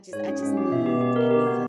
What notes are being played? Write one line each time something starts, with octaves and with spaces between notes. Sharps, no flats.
G#2 C#5
C#4
G#2 C#4
G4
B2 E5
G4
G4
A#4
G4
B3